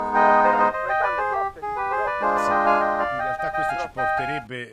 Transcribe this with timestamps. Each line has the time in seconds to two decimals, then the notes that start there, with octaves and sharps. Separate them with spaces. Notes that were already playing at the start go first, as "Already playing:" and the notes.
Already playing: G#3 B3 D#4
0.15 D#5 G5
0.44 C5 D#5
0.52 F5
0.58 C5 D#5
0.73 C5 D#5
0.89 D#5 G5
1.03 B4 D5
1.17 G#4 C5
1.32 G4
1.62 G#4
1.76 G4 B4
1.91 G#4 C5
2.06 B4 D5
2.20 G#3 D4 F4 G#4 C5
2.36 B4 D5
2.50 D#5 G5
2.66 F5 G#5
2.81 D#5 G5
2.99 D5 F5
3.19 D#5 G5
3.38 D#5 G5
3.53 D#5 G5
3.68 F5 G#5
3.97 D#5 G5
4.17 F5 G#5